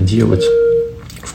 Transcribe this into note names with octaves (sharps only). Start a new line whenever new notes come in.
F4
C#5
A#4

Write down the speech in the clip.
делать. В